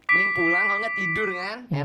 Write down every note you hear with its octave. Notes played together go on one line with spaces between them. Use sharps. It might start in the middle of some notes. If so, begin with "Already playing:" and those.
D6 B6 D7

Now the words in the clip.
mending pulang kalau nggak tidur kan Iya.